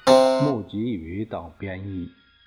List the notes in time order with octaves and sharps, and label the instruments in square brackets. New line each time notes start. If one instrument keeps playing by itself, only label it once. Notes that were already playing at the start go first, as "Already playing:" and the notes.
[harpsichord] C3 C4